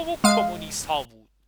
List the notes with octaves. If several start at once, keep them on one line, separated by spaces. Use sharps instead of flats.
G#3 F5